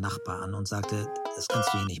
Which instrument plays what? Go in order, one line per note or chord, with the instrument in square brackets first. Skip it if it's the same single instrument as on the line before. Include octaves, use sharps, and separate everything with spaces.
[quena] A#4
[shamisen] C4 [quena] G#4 [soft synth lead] G5
[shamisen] E4
[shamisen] B4 [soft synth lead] C5 [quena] F5 [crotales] D6 F6 F#6
[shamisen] F#5 [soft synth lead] B5